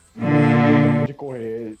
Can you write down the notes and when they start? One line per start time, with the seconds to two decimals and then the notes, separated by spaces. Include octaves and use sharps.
0.20 A#2 D3